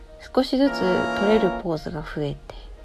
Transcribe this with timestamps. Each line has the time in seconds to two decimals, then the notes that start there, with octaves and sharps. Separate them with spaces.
0.66 E3 A#3 C#4 F4 A4 A#4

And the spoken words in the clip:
少しずつ取れるポーズが増えて